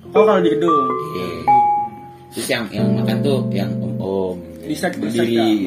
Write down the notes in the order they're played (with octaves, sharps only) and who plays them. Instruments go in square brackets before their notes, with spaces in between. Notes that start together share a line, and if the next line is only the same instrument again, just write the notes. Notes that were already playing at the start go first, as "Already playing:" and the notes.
[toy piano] A4
D6
F#4
G#5
[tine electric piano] B2 G3 A3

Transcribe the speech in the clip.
Oh kalau di gedung. Iya. Terus yang yang makan tuh yang om-om Bisa- bisa berdiri.